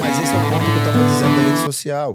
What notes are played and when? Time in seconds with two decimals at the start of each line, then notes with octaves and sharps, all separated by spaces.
0.02 C#3 B3
0.23 C#3
0.33 A2
0.43 D3
0.52 E3
0.61 A2 D3
0.94 B3
1.24 D3 E3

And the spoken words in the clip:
Mas esse é o ponto que eu tava dizendo da rede social.